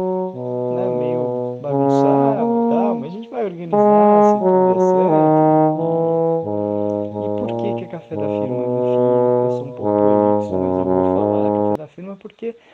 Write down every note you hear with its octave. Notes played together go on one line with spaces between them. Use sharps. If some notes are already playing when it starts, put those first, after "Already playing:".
Already playing: F#3
B2
C#3
A#3
G#3
F#3
F#3
D#3
E3
G#2
G#2
A#2
G#2
B2
G#2
F#2
F#2
G#2